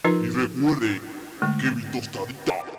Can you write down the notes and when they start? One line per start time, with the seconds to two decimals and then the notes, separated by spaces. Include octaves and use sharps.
0.04 F3 D#4 F4 A#4 B4 A#5
1.42 D3 G#3 A3